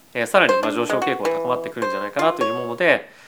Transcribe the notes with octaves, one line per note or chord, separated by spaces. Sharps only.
C5
D4
G#3
F#4
E3
C5
F4
C#5